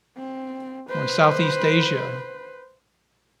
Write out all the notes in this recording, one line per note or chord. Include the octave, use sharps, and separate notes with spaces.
C4
B4 C5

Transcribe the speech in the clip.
or in Southeast Asia,